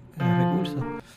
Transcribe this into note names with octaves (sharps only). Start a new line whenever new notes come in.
F3
D3
A#3